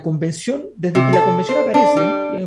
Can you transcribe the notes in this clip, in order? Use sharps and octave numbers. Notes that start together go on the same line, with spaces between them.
C3
A4
C5
D4
G3